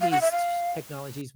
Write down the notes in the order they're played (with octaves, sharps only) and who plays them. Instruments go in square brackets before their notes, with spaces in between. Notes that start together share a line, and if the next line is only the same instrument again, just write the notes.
[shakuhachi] F5
F#5
E5
F5